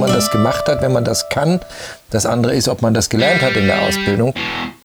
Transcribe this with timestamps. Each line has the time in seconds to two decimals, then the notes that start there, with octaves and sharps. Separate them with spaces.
0.07 D5 E5
3.19 G3
4.36 E2 B2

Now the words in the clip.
man das gemacht hat, wenn man das kann. Das andere ist, ob man das gelernt hat in der Ausbildung.